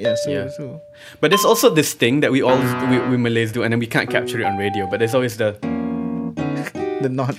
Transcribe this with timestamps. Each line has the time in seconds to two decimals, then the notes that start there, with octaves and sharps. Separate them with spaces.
0.05 D5
1.33 C6
2.49 F#2 B2
4.08 B2
4.44 G5
5.62 E2 F3 A#3 C#4
6.37 D3 B3 C#4 D#4
6.75 D#4 F#4 G4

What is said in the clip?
Yeah. So, Yeah. so But there's also this thing that we always we, we Malays do, and then we can't capture it on radio. But there's always the the nod.